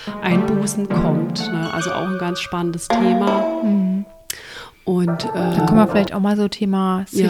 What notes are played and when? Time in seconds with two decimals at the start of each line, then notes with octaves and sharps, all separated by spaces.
0.07 G#3
0.31 D3 G3 A3
0.90 D3 E3 F3 G3 G#3 A#3
1.38 A3 F#5
1.63 C#6 F#6
1.78 C#5 D6 D#6 F#6 G6
2.90 A#3
3.27 E4
5.07 A#4 D5 E5 G5
5.24 A4
5.39 D4 G4 G5 G#5
5.57 D#3 A4 F#5
5.75 F3
5.89 G#3 E4 A#4 C5 D5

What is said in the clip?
Einbußen kommt. Ne? Also auch ein ganz spannendes Thema. Und äh, Da kommen wir vielleicht auch mal so Thema Ja.